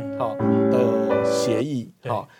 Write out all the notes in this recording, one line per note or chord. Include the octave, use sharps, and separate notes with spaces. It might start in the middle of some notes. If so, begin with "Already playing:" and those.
Already playing: C#4
A2 G3 C#4
B4 D5